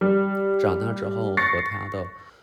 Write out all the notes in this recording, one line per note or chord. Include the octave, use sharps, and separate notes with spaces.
G3
C#6 A6 A#6 C7 C#7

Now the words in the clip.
长大之后和他的